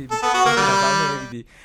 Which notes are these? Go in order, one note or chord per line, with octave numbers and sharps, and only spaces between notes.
A4
B3
F#4
A#3
G3